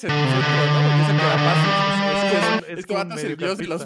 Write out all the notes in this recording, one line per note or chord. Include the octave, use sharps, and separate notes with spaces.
D3
C3
D3
D#3
D3
D3
D#3
G3
A3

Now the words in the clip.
Cen- Centro, ¿no? Porque es el que da pases. Es, es Dices, como un, es este como un vato es el dios de los